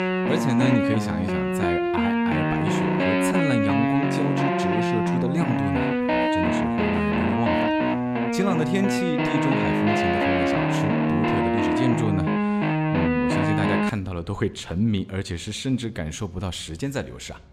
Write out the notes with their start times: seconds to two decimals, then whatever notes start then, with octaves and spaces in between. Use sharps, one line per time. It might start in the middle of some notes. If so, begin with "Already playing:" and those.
Already playing: F#3
0.26 A#2
0.60 C#4
0.94 G#2
1.28 F#3
1.63 F4
1.97 A#3
2.31 D#3
2.66 F#3
3.00 C#4
3.34 C#4
3.69 C#3
4.03 F#3
4.38 F4
4.72 F3
5.06 F2
5.41 C#3
5.75 B3
6.09 D#4
6.43 A#2
6.78 G#3
7.12 A#2
7.46 D#4
7.80 B2
8.15 A#3
8.50 B2
8.84 B3
9.18 D#3
9.52 G#3
9.87 F4
10.21 C#4
10.55 D#3
10.90 A#3
11.24 F4
11.58 D#4
11.92 D#3
12.27 G#3
12.62 D#3
12.95 B3
13.30 D#3
13.64 G#3